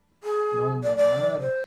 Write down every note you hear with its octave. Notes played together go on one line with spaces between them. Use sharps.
G#4
D5
D5
C5